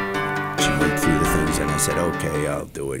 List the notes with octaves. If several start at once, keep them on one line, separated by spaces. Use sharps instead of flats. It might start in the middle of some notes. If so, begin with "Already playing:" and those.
Already playing: G2 G3
D3
G2
D3 F#3
D3 F#3
D3 G3
F2 G3
D3
D3
F#2
D3
D3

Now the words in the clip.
she went through the things, and I said, okay, I'll do it.